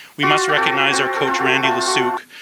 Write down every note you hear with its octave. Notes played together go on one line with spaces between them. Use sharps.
F4 F#4
F#4
C4 A4
C4 C5
A4
C4 F4
F#4
A3 F4
F4
F#4
F4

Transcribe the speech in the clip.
we must recognize our coach Randy Lasuc